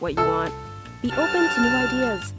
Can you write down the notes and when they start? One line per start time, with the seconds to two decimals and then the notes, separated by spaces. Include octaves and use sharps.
0.17 A4 E6
1.11 G2 F#3 A5 F6